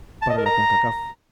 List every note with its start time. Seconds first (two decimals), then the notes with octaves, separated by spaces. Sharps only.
0.22 A5
0.30 D#5
0.38 A#4
0.46 A#5